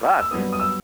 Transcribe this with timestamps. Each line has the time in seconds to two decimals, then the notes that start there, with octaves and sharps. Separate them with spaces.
0.20 E6
0.31 G2 F#3 B3 D#6
0.53 D#6
0.60 E6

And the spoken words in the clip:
But